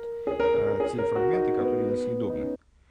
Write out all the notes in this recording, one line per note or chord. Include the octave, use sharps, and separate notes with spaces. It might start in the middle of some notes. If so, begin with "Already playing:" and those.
Already playing: A#4
G#4
A#4
A#4
A#4
G#4
A#4
F#4
D#4
B3
B3
D#4
C#4